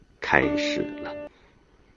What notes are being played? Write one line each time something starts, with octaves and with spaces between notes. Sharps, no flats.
D4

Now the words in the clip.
开始了。